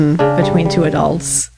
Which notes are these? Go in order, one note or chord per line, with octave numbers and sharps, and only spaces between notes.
C#3 D4
G3
G3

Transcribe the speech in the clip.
between two adults.